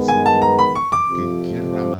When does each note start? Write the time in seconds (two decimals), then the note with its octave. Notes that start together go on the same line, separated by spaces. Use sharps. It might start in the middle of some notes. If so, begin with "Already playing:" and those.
Already playing: D#3 G#3 B3
0.08 G#5
0.26 A5
0.42 A#5
0.59 B5
0.75 C#6
0.92 D6
1.09 F2 C3 F3